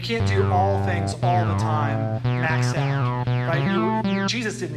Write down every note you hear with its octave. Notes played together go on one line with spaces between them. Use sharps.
G2
B2
A2
G2
A2
B2
B2
C#3
B2
B2
C#3
G3
A3
G3